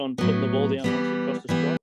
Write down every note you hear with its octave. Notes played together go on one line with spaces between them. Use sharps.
A2 F#3 B3
E3 G3 B3
E3 G3 B3